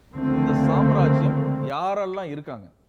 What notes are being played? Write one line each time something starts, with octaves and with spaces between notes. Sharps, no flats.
C#2 D3 F3 A3 A#3 C4